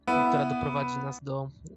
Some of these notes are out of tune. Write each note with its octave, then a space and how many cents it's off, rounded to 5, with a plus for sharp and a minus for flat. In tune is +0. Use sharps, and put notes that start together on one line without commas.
B3 +0 E4 +0